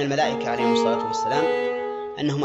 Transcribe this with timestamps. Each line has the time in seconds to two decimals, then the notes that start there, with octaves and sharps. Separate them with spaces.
0.21 A#3 G#4
0.58 A#3
0.95 A4
1.31 B3 G#4
1.68 G#4